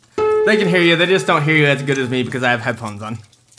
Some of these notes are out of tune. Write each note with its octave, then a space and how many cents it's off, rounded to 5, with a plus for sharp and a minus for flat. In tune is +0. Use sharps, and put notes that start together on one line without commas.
A4 -45